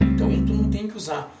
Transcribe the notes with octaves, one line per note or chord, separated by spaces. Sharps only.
C#2 G3 A3 C4